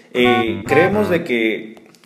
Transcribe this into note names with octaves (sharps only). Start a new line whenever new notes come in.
A2 F#4
G2
B2
A2 C5 G5
G2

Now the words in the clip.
Eh, creemos de que